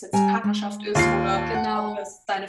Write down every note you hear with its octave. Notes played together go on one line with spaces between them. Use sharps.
G3 G#5 A#5
G#3
D#2 F4 C7
A5
F#5